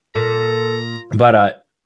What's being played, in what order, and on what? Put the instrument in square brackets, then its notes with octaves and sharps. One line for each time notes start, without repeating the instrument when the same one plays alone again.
[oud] A#2 [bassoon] A4 [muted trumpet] A#5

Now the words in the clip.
but uh